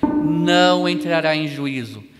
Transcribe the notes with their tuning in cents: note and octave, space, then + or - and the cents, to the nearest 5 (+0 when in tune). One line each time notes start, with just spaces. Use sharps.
D4 +35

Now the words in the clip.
não entrará em juízo,